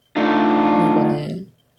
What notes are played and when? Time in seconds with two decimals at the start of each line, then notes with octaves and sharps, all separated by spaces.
0.17 A3 D4 D#4 F4